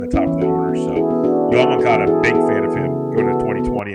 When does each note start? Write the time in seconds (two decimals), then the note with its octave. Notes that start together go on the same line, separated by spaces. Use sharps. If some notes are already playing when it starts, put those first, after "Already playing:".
Already playing: B3
0.13 C#4 E4
0.27 E3
0.41 F#4 A4
0.69 B3
0.96 E4 G#4
1.10 B3
1.24 D4 F#4
1.52 B3 F#4 A4
1.79 F#4 A4
1.94 E3
2.07 E4 G#4
2.24 A4
2.35 B3 E4 G#4
2.76 C#3
3.18 B3 F#4 A4
3.59 B3